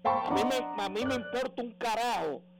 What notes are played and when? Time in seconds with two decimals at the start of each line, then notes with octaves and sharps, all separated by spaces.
0.04 C5 F5 G5 A5 B5 C#6
0.30 D4 D5 D#5 F#5 A#5 C6
1.02 D5 F#6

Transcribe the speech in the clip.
A mí me, a mí me importa un carajo